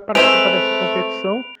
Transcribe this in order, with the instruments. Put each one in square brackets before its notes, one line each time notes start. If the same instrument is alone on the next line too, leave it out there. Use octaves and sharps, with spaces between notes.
[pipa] G#3 C4 [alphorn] A3 [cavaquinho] B4 E5 C6 [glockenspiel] D7 F7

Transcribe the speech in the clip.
participar dessa competição